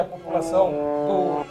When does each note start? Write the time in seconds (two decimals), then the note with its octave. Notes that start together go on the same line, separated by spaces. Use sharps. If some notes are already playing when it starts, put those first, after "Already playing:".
0.21 E3
0.66 D3